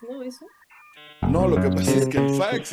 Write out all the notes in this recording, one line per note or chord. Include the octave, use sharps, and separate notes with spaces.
F1
C2
F#2
C3
C#3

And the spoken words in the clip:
¿no? Eso. No, lo que pasa es que el fax